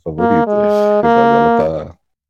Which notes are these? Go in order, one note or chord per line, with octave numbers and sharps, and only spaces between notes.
A#3
G#3
A#3